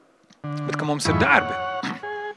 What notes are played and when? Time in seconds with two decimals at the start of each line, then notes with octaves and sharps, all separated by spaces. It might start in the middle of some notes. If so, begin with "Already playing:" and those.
0.44 D3
1.05 F2 G#2 D#3 E4 B5 C#6
1.26 C#5 F#5
2.03 G#4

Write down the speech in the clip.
bet ka mums ir darbi,